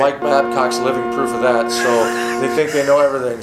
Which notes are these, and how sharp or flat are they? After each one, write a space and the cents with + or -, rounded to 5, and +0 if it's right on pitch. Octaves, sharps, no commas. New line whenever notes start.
A#3 +20 F4 +35